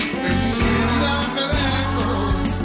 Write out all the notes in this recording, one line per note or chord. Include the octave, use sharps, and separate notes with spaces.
C4
A#3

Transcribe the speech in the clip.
da me vengono,